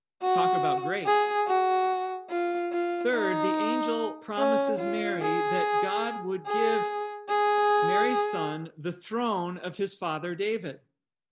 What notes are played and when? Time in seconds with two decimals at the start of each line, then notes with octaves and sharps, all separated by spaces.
0.22 F#4
1.05 G#4
1.47 F#4
2.30 F4
2.72 F4
3.13 D#4
4.38 C#4
4.79 F4
5.22 G#4
6.47 G#4
7.29 G#4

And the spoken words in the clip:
Talk about great. Third, the angel promises Mary that God would give Mary's son the throne of his father David.